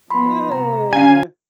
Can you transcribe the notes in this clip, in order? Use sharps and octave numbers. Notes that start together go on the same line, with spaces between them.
F3 B3 B5 C6
C3 A#5
D3 C#4 F5 G#5